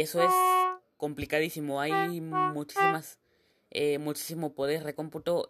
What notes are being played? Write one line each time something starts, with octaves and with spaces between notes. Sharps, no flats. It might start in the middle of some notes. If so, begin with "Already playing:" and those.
F#4
G4
F#4
G4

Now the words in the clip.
eso es complicadísimo. Hay muchísimas, eh, muchísimo poder de cómputo